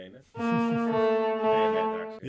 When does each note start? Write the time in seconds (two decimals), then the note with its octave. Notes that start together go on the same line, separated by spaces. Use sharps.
0.37 A#3
0.89 A3
1.40 A3